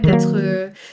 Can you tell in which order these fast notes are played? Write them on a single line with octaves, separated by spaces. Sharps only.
D#3 F#3 A#3